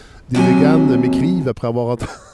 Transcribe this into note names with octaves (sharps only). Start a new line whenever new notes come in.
D#2 C3 F#3 G#5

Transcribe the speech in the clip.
des véganes m'écrivent après avoir, ent-